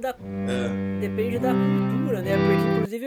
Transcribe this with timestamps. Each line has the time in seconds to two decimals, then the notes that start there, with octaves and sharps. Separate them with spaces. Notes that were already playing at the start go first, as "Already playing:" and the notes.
0.22 G2
1.38 C3 G3 C4
2.23 G2 E3 G4